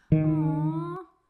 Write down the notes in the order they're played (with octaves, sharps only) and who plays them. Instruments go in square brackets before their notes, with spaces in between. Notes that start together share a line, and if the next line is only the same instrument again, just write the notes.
[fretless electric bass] D#3